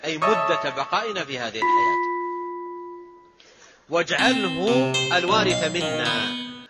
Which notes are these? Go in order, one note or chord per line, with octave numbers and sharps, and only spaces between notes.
C#5 D#5 E5 A5
F4 B5 B6
C4
C3
C5
B1
F5
D#3
B3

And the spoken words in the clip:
أي مدة بقائنا في هذه الحياة. واجعله الوارث منا.